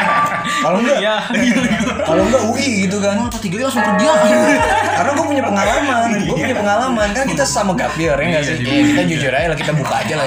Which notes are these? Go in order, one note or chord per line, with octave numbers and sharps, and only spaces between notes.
A5 D6
D#4 F#4 E5 D#6
G#4 A4 C#5 D#5
B5
C6
D4